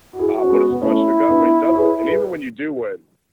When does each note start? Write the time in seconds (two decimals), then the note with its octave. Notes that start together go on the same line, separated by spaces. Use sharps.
0.13 F#4
0.19 E4 G#4
0.35 F#4
0.44 C#4
0.50 G#3 B3
0.70 B3
0.81 A3 C#4 E4
1.29 B3 D4
1.69 C#5
1.75 G#4 B4
2.07 G#4 B4